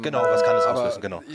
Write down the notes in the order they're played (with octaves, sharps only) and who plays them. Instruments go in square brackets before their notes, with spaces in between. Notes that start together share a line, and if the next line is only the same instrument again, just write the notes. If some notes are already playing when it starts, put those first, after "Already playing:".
[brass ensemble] B4 E5